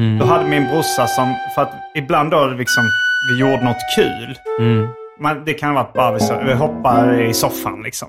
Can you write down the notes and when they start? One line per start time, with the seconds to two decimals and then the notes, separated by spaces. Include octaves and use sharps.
0.21 F#4 G5
2.67 F#6
3.40 D#5
3.61 F#5
4.46 A4
5.95 C5 F#5
6.20 A3 G#4 D5 F5 F#5 G#5
6.41 E2 A#3
6.90 C4 E4 F#4 C#5 F5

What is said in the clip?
Då hade min brorsa som, för att ibland då liksom, vi gjorde något kul. Mm. Man, det kan vara bara vi, så, vi hoppade i soffan liksom.